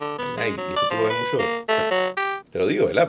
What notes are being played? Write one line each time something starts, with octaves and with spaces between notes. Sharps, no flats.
D3
B3
G#3
F#3
D5
F3
B4
A#3
A3
F#3
G4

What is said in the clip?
¿verdad? Y, eso tú lo ves mucho. O sea, te lo digo, ¿verdad?